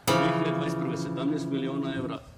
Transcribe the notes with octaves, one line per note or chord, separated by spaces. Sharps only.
C#3 E3 F3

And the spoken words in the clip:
2021. 17 miliona evra,